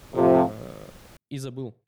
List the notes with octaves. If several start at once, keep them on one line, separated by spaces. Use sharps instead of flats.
F2 C3 F3